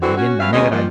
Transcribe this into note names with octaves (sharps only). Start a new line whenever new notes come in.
D3 E3 C4 F#4
C#4 F#4
F#3 B3 C#4 E5 F5
D#2 G#3 C#4 D#4 F#4 D#5
A#2 D#3 F3